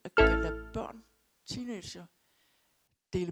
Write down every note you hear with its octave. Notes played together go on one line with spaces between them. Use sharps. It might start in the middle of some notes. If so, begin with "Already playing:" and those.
A1 E4 A4 F6